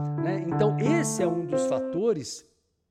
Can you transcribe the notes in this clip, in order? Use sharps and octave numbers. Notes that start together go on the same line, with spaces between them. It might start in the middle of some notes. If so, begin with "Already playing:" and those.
Already playing: D3
E4
D3
A3
F4
C4